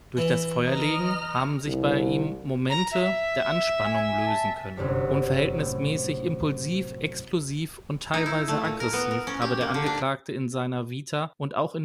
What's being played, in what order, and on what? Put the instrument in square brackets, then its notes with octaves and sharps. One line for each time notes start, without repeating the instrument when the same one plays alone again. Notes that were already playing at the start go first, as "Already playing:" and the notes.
[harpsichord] E3
[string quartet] D#5 A#5 F6
[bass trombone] C2
[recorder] A#5
E5
[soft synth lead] G#5
A5
[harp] G1 F#2 C3 G3 B6
A2
[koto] D#4
E4
A3
A#2
A#4
B3
A#4
C#4
G4
A#3
D3
D4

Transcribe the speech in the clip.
Durch das Feuerlegen haben sich bei ihm Momente der Anspannung lösen können. Unverhältnismäßig impulsiv, explosiv und teilweise aggressiv habe der Angeklagte in seiner Vita und auch in